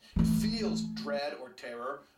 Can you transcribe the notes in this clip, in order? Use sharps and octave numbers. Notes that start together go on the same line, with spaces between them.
E3 A3